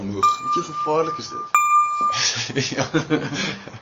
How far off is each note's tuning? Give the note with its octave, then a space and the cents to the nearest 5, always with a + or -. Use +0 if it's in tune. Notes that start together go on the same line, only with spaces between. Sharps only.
D6 +30
D6 +30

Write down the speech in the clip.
moeg. Hoe gevaarlik is dit? ja.